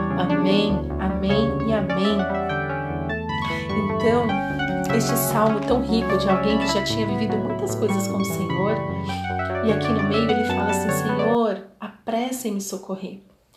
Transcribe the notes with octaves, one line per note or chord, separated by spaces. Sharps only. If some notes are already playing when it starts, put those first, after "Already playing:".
Already playing: E2 G3 D4 C#5 D5
C#3
D4
E2
D2
D2
G3
C#3 C#5
D2
C#5
D2
C#4 D5
E5
E2
F#5
G3 E5
D3 G5
C#4
E2
A3 A5
G1 B5
C#6
E3 B5
G2 C#6
A3
B5
G1
C#4 G5
D2
F#5
F#3
C#3 E5
C#4
D2
C#4
C#2
F#3
C#5
C#3 D5
C#4 E5
C#2 B5
A5
E4 B5
A2
B3
F#3
E4
A2
G3 C#6
F#2
C#6
E3
C#3 B5
G3
F#2
F#2 G5
F#5
F#2
E5
F#3
D5
D3 C#5
F#2 D5
D5
F#2 E5
B3 F#5
F#2 A5
G3 A5
D3 C#5
B3
D5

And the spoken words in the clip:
Amém, amém e amém. Então, este salmo tão rico de alguém que já tinha vivido muitas coisas com o Senhor, e aqui no meio ele fala assim: Senhor, apressa em me socorrer.